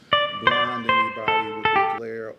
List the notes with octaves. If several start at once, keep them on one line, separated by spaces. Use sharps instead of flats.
D5
C5
D5
C5
A4
A4
G4